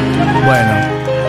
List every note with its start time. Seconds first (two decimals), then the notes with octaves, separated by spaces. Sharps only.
0.19 F5
0.26 G#5
0.34 A#5
0.41 G5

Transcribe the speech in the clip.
Bueno,